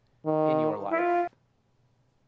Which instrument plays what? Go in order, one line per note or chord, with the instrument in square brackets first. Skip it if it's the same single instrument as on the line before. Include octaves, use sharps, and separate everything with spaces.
[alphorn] D#3
[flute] E4
F4